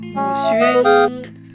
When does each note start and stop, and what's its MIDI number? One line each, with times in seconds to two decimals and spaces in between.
0.16 0.52 61
0.44 0.72 76
0.61 0.79 75
0.61 0.79 78
0.73 0.82 71
0.85 1.06 68
0.85 1.05 77
0.85 1.05 79
0.85 1.05 87